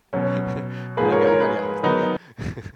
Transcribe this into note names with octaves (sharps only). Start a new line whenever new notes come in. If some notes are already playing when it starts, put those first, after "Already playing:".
B2 F#3 C#4
G#2 F3 A#3 G#4 B4
A#4 C#5
A#4 C#5
G#4 B4
D#3 F#3 B3 D#4